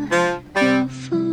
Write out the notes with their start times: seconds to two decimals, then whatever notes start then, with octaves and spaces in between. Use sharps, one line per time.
0.11 F3
0.56 G3